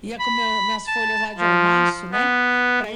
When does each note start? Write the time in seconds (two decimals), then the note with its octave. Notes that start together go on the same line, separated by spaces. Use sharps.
0.19 B5
0.87 A5
1.38 F3
2.12 B3